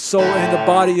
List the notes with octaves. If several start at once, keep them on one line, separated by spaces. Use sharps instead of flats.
A2 D3 F#3 B4 G5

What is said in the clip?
soul and the body